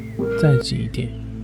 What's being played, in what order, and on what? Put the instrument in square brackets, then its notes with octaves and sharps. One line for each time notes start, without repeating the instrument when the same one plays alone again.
[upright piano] G3 [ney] A#4